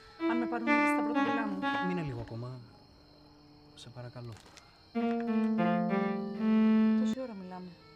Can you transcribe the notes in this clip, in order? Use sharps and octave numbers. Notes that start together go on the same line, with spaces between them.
E4
D4
C#4
C#4
A#3
A3
F3
G3
A3